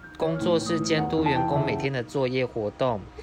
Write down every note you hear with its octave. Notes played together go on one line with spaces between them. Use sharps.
E3 C#5
A2
A2
E3
E2 F#5
E2
A5
E3 G5
C#3 E5